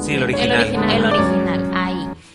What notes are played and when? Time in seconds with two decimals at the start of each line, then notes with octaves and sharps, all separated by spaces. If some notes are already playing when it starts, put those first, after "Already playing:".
Already playing: D2 D3 G#3 B3
0.33 D2 C#5
0.75 D3 G#3 B3
1.11 D5
1.18 F#2 C#5